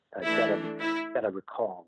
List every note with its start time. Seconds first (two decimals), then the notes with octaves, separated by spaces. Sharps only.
0.24 E3 A3 D4 E4
0.80 E4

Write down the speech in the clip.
uh, that I that I recall.